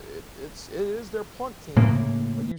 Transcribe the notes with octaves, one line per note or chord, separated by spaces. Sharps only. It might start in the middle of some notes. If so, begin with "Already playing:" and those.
A2 C#3 A#3